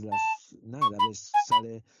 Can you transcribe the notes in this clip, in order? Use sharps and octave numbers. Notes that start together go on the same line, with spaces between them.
A5
C#6
B5
G#5
B5